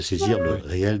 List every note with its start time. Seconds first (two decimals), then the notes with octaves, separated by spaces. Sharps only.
0.19 G4
0.26 F#4
0.34 C#5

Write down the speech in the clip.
saisir le réel